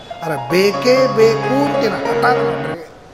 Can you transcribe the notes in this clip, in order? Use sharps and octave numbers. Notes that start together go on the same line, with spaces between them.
F5
G#5
A#5
C#2 C#5 C#6
C#3 C#5 C#6
C#3 C#5 C#6
C#2 G#4 G#5
C#2 G#4 G#5
C#2
C#4 C#5
C#3
A#3 A#4
C#2
D#5
D#2 C#4 C#5
D#3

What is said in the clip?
ಅರೆ ಬೇಕೇ ಬೇಕು ಅಂತಿನ ಹಠಾದ ನೋಡ್ರಿ,